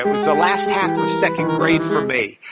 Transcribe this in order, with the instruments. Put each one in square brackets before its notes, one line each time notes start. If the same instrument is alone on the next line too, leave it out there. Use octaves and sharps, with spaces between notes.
[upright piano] G#3 [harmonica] G4
[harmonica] G#4
G4
[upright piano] G#3 [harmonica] G4
[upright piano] E3
[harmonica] G4
[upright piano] G3 [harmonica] A#4
[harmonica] B4
[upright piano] D#3 [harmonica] B4
[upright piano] E3
[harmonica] A#4
[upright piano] G3 [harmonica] C#4
[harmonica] D#3
E3
[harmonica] E3 [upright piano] G#3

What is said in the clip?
It was the last half of second grade for me.